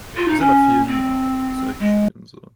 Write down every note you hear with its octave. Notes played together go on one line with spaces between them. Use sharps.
F4
D#4
C#4
C4
G#3